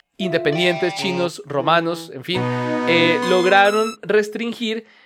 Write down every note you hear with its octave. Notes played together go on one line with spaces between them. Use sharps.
F4 E5
D5 G5
C#3 G5 A#5
E3
B2 B3 D#4
C6
E6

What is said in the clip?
independientes chinos, romanos, en fin, lograron restringir